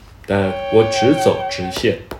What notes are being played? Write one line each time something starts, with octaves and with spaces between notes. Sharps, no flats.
C#5 G5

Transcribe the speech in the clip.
但我只走直线，